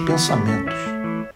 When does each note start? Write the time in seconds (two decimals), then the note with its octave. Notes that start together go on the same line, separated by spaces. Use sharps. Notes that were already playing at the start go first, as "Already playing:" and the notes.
Already playing: E3
0.11 B3
0.29 A3 G4 B4
0.48 C#4 A4 C#5
0.66 E3 C#5 E5
0.86 A3
1.04 E3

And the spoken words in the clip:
pensamentos